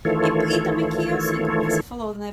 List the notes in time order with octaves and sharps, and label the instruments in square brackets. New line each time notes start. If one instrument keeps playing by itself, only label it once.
[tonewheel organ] D#3 E3 A3 F4 A4 C#5